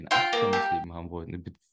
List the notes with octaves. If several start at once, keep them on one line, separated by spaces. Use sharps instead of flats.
F4 G5
A#3
G4